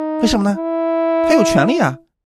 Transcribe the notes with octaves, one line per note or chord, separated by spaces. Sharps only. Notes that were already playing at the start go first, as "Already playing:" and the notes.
Already playing: D#4
E4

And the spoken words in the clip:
为什么呢？他有权利啊，